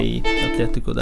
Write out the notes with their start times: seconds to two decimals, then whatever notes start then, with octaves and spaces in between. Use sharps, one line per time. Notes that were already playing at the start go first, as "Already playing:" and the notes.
Already playing: D4
0.24 E4 A4
0.37 D4
0.50 E4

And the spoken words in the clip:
i Atletico där.